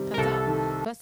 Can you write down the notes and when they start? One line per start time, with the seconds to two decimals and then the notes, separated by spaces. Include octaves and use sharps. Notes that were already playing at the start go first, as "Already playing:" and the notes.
Already playing: C3 D#3 G3
0.14 A#4
0.18 C2 A4
0.47 D#3